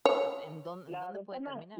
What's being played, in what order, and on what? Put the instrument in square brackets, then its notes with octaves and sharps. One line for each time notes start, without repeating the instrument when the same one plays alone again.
[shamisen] C#5